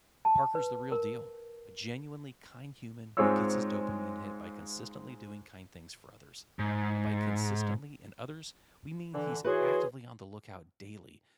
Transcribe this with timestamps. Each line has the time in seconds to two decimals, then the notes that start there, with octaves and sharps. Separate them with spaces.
0.25 A5
0.55 B4
0.92 A#4
3.17 G#2 G#3 C4 F4 C#5 E6
6.59 G#2
9.14 D3 E3
9.44 E3 F#4 G#4 B4 C#5 C6